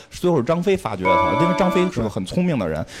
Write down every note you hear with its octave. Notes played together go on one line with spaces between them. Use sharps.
D4 E4 C#5 B5 D6 C#7